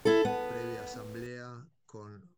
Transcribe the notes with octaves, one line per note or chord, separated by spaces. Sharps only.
E4 A4
B3